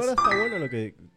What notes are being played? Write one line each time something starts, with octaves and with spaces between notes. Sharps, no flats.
D6
D#6
B6